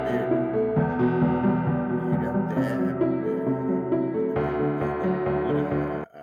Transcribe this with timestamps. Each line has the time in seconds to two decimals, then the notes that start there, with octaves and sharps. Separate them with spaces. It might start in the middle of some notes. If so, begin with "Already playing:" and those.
Already playing: C2 A3
0.09 B2
0.31 E4
0.54 A3
0.76 E2
0.99 B2
1.22 E2
1.43 G3
1.67 E2
1.90 B2
2.12 E2
2.34 G3
2.57 C3
2.79 F#3
3.01 E4
3.23 A3
3.46 C3
3.68 F#3
3.92 E4
4.14 A3
4.36 D2
4.59 D3
4.81 D2
5.04 F#3
5.26 D2
5.49 D3
5.71 D2